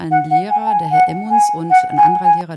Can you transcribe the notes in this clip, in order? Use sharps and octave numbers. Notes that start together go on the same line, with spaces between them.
F#5
F#5
G#5
A5
G#5
F#5
G#5
F#5
G#5
G#5